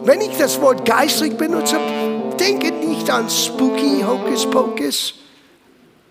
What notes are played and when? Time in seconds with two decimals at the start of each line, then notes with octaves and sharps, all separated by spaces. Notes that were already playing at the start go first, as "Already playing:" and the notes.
Already playing: C3 A#3
0.82 A#3
0.99 A#3
1.16 A3
1.33 A#3
1.50 D3 A3
1.67 A#3
1.84 A3
2.01 A3
2.18 C3 A#3
2.41 C4
2.52 D3
2.64 A#3
2.86 E3 A3
3.21 A#3
3.38 A#3
3.55 A3 C4
3.89 G3 A#3
4.23 A3 A#3
4.40 C4
4.57 A#3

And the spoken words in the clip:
wenn ich das Wort geistlich benutze, denke nicht an spooky, hocus pocus.